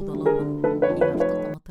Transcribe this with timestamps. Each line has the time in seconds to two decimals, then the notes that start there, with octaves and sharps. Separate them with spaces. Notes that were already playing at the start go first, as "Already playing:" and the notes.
Already playing: G3
0.13 D2
0.26 G#4 A#4
0.39 D3
0.64 F1 A4 B4
0.82 B4 C#5
0.90 F2
1.01 B4 C#5
1.15 F1
1.20 B4 C#5